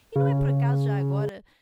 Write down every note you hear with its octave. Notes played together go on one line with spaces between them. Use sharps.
C#3